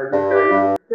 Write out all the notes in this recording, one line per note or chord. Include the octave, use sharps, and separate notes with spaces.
G2
G4
G2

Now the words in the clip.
a gente aí, que